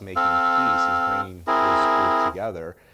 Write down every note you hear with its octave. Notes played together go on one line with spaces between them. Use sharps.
C4 A4 F5
C4 E4 G#4 A#4